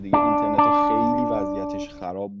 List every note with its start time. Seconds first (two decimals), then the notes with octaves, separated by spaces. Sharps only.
0.13 D4
0.58 D4